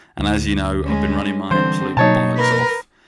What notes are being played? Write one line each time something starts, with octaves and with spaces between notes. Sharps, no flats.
D2
G#3 C#4
D3 E3 G3 C4 C5
B2 F#3 A#3 D#4 C#5 A5
A#4 B4